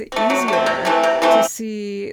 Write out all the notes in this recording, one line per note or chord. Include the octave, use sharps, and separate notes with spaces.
A3 C4
F#3
A3 C4
C3
E3 A3 C4
C3
E3 A3 C4